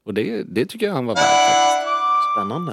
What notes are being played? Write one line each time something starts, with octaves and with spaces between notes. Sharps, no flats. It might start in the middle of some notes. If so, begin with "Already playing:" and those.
D4 E4 F#5
D6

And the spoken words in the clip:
Och det, det tycker jag han var värd faktiskt. Spännande.